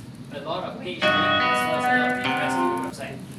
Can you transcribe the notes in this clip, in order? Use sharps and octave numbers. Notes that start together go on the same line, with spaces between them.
G2 F#4 D#5
B3
F#5
C3
F4